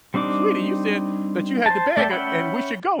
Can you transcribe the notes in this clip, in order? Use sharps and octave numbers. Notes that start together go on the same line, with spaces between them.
G3 C4 D4 D#4 D6
C5 A5
A3 D5 E5 G5 A5
C#4 E5 F#5 G5 B5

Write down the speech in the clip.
sweetie, you said that you had the bag uh, and we should go.